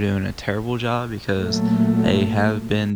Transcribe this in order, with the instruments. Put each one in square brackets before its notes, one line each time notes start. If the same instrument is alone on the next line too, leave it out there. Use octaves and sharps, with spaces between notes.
[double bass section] A#2 F#3 A3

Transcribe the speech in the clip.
doing a terrible job because they have been